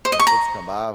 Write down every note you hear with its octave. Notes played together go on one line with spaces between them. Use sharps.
C5
D#5
C#6
A#5